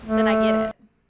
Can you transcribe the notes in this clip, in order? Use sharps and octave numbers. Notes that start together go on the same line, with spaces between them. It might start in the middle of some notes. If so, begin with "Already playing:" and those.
A3